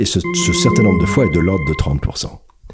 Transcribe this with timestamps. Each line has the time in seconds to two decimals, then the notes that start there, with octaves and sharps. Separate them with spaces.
0.24 F3 C6
0.46 F3
0.70 G#3
0.93 G2